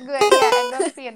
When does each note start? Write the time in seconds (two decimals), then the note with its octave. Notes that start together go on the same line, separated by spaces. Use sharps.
0.21 G#4
0.31 C5
0.42 A4
0.52 B4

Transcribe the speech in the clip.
gue iya endorfin